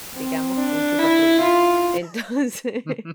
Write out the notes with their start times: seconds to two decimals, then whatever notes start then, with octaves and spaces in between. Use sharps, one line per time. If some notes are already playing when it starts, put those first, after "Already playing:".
0.16 C4
0.57 D4
0.99 E4
1.40 F4